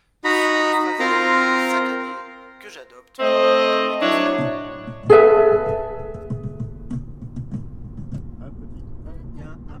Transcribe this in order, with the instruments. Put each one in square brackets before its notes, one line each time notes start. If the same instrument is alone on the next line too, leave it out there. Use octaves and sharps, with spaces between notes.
[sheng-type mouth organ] D#4 F#4 A#5 B5
C4 F4 A#4 F5 A#5
[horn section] A3 C4 C5 D#5
F#3 D4 E4 C#5
[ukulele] G#4 A4 B4 E5